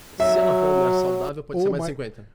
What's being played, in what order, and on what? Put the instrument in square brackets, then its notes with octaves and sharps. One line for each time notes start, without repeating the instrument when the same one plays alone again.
[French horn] F#3 [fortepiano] E5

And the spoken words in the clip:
Se ela for uma mulher saudável, pode Ou ser mais mais- de 50.